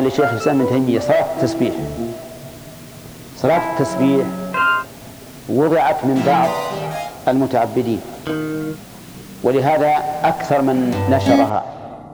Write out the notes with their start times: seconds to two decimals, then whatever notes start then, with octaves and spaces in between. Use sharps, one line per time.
0.19 F5
0.40 E6
0.59 B4
0.79 C3
0.97 D5
1.37 E4
1.78 D2
1.97 A#2
3.53 E4
3.87 F#3
4.54 C5 D#5 F6
6.15 C3 F3 A3 A#3 E4
6.42 B4 D5 A#5 C6 D#6 B6
6.70 D#3 G3 G4
6.90 D#5 F5 G#5
8.27 D#3
10.92 G2
11.26 C#4